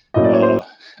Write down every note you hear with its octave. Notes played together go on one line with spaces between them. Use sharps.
A2 F#3 A#3 C#4 D#5
D5
C#5
C5